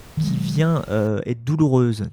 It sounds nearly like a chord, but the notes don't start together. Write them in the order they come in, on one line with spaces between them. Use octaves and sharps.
D#3 E3 G#3 F#3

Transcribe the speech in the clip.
qui vient euh, être douloureuse.